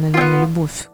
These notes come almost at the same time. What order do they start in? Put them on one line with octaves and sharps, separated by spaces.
F4 C4 B3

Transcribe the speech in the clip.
наверное, любовь